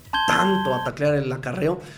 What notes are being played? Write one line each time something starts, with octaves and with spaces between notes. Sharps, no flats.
A5 C6 G6 G#6 G7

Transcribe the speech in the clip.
tanto a taclear el acarreo,